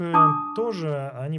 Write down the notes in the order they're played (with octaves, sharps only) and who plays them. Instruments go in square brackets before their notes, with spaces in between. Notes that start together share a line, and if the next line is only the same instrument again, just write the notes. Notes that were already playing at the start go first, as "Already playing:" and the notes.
[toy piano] D4 A5 D6 D#6